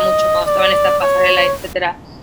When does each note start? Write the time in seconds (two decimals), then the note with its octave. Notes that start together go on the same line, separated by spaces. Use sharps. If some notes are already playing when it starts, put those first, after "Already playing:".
Already playing: D#5
0.47 D5
1.02 C#5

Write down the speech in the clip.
mucho, cuando estaba en esta pasarela, etcétera,